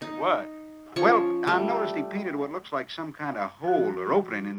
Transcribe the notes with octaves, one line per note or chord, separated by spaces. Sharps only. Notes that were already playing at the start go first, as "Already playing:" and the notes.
D#4
F3 C#4 C#6
G3 A3
F3 F#4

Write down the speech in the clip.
What? Well, I noticed he painted what looks like some kind of hole or opening in